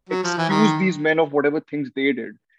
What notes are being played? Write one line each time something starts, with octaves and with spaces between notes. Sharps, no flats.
F#3
F3
E3
D#3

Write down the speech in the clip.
excuse these men of whatever things they did,